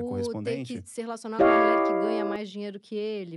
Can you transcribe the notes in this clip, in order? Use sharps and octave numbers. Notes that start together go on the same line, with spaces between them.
E4 G4 C#5 D#5 F5